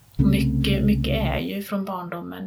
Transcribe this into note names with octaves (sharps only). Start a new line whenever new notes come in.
C2 C#3 A3 C4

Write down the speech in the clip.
mycket, mycket är ju från barndomen.